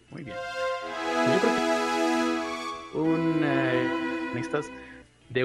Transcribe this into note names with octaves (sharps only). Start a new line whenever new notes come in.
C5 F5
B3 E4 G#4 E5 G#5
C#6 D6
C4 E4 B4